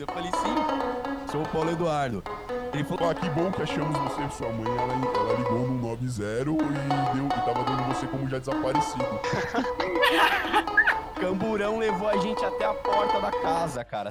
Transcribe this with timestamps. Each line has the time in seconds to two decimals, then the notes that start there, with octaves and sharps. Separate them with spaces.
0.08 F#4
0.33 E4
0.45 D#4
0.57 D#4
0.69 C#4
0.80 B3
1.05 C#4
1.29 A3
1.45 A3
1.62 A3
2.26 G#3
2.49 B3
2.73 C#4
2.98 C#4
3.16 A3
3.22 B3
3.38 G#3
3.53 B3
3.70 C#4
3.82 E4
3.95 E4
4.07 G#4
4.18 A4
4.42 C#5
4.66 B4
4.78 A4
4.90 A4
5.03 B4
5.15 B4
5.30 C#5
5.46 B4
6.59 D#4
6.75 C#4
6.90 F#4
7.06 G#4
7.30 F#4
7.56 A4
7.67 G#4
7.79 F#4
7.91 E4
8.51 D#4
8.75 A4
9.00 C#5
9.24 B4
9.64 B4
9.80 C#5
9.95 B4
10.07 B4
10.19 A4
10.32 F#4
10.45 E4
10.67 G#4
10.92 A4
11.16 D#4
11.40 E4
11.64 F#4
11.89 A4
12.13 B4
12.37 B4
12.60 C#5
12.85 B4
12.93 A4
13.00 B4
13.09 A4
13.32 B4
13.44 C#4
13.56 A3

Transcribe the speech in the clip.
Eu falei, sim, sou o Paulo Eduardo. Ele falou, Ah, que bom que achamos você. Sua mãe, ela, ela ligou no 90 e deu e tava dando você como já desaparecido. o camburão levou a gente até a porta da casa, cara.